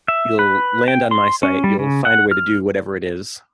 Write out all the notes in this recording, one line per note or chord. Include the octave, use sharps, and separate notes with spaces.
E5
B4
G5
C6
C#4
G3
C#3
F#5
F6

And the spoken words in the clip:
you'll land on my site. You'll find a way to do whatever it is.